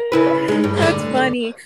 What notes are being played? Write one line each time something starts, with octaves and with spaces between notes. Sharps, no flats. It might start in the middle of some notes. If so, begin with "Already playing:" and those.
C#3 E4 B4
G#3 D#4
G2
D2 D3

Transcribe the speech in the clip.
That's funny.